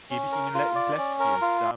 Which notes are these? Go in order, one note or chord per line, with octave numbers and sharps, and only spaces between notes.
C#4
A#4
F4
D5
C#4
A#4
F4